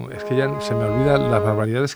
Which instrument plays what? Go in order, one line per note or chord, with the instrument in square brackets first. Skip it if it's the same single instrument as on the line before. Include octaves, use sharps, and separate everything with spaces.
[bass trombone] G#3
[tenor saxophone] G#4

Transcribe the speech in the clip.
es que ya se me olvida las barbaridades